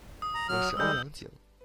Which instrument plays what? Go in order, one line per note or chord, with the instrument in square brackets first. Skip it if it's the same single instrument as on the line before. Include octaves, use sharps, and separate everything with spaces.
[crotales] D#6
[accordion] A#5
F#3 F6
[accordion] G3 G#3 [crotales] E6 G6